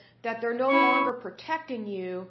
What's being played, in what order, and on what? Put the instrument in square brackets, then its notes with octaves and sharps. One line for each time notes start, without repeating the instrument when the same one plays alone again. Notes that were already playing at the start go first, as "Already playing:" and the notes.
[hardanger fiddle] C#4 E4 [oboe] C#6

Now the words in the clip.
that they're no longer protecting you;